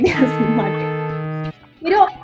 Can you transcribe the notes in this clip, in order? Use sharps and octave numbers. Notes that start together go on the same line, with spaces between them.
D#3 A4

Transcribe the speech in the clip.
te hagas el mate? Pero